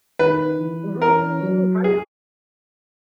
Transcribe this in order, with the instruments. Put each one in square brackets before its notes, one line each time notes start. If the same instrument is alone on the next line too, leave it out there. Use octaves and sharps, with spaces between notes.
[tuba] D#3 [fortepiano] B4
[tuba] E3
[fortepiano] A#4
[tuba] F#3
[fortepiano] G#4